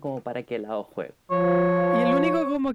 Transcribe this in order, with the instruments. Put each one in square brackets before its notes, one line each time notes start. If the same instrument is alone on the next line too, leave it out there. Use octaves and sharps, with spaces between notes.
[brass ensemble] F3 [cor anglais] C#5